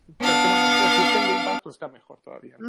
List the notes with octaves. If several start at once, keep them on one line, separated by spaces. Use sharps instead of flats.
B3 D4 F5